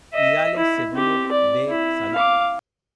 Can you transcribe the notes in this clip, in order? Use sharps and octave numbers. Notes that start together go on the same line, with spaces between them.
D#5 E5
E4
C4 G4
D5
E4
F5 D6